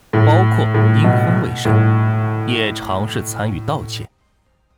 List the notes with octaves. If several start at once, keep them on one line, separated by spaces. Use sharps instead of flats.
A2
A2
B2
A2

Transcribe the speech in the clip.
包括阴婚为生，也尝试参与盗窃。